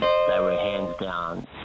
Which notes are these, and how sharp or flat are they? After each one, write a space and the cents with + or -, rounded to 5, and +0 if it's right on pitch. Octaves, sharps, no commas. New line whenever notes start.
C5 +0 D#5 -30